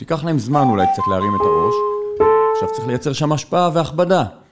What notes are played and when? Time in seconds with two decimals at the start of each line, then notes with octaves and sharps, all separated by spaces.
0.53 F#5
0.59 G5
0.79 G5
0.99 C6
1.20 C6
1.40 G#4
2.20 A4 C6